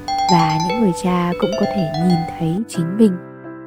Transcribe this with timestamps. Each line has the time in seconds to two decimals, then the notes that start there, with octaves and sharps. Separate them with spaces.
0.08 G5
0.18 G5
0.29 A5
0.39 G5
0.50 A5
0.60 A5
0.70 B4
1.32 B4
1.42 C5
1.53 E5
1.63 G5
1.78 E5
1.94 F#5
2.10 G5